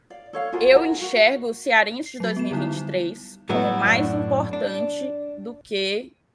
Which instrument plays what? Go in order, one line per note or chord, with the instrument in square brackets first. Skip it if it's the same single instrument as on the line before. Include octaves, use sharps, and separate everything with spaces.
[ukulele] D5 F5
A4 C#5 F5
F4 F#4 G#4 A#4
A#4 F#5
F#4 F5
[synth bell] C7
F#3 F#4
B3 E7
D3 G3 D#4 E4
[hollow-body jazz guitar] A2 F#3 A3 B3 E4
F#2 A2 D4
D4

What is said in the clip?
eu enxergo o Cearense de 2023 como mais importante do que